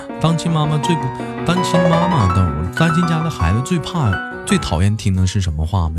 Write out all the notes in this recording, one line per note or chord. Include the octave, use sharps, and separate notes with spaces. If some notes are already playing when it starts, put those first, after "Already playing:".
Already playing: C#4
A#3
D4
C#2
A#3
B2 A#5
B2
A#3
B2
F#3 B5
E2 C#5
C#5
E2 D5
A#5
B2 B5
C#6
F#3 E6
B2
B2
F#6
B2
E6
B3 D6
B2 D6
B3 C#6
F#3
F#3
F#3
E6
B3 F#6
F#3
C#2 E6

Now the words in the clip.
单亲妈妈最不单亲妈妈的单亲家的孩子最怕最讨厌听的是什么话吗？